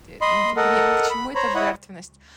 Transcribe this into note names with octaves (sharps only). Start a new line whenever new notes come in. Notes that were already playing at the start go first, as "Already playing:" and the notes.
D#5 B5 C6
A4 A#4 D#5 F#5
B5
C5 C#5 A#5 B5
E4 C#5 D#5 F#5 B5